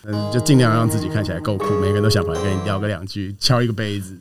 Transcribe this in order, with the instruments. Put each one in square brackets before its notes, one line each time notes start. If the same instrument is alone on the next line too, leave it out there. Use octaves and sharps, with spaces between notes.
[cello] D#3 [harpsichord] G#3
[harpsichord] G2 C#5 [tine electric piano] G#4 C#6
[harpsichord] D3 C4 G5 [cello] E3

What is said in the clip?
嗯，就尽量让自己看起来够酷，每个人都想跑来跟你聊个两句，敲一个杯子。